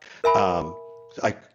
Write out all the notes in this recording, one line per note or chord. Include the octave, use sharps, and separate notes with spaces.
A#4 E5 G#5 B5